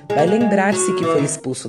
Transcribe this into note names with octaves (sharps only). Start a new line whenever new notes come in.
G#3
A#3
G#3
G#3
F#3
E3
D#3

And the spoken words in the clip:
vai lembrar-se que foi expulso